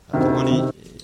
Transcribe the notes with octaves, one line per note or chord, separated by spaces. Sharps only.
D2 C3 D#3
C3 D#3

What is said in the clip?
共に